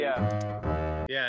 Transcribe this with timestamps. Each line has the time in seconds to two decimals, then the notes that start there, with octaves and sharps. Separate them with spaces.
0.15 G#2
0.61 D#2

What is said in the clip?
yeah. yeah.